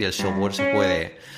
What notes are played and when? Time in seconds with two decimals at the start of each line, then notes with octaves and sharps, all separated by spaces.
0.19 G2
0.59 C#4